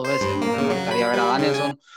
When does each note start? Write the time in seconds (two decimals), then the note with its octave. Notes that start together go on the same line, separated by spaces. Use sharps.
0.04 C5
0.20 G2
0.42 A#3
0.58 C#3
0.70 F#3
0.91 B5
1.13 G3
1.39 C#3
1.54 G#5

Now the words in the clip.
dos veces, no me molestaría ver a Danielson,